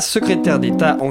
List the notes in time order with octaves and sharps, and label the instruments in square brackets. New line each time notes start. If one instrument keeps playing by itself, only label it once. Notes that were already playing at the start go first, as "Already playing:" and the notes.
[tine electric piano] B3 D#4
F#3
C4